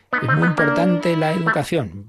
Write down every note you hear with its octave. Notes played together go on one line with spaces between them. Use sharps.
B3 D#4
C4
B3
A#3 D4
E4
A3